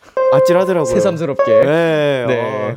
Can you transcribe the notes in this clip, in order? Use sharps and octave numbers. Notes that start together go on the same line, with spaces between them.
C5
C#5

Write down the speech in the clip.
아찔하더라고요. 새삼스럽게. 예, 네.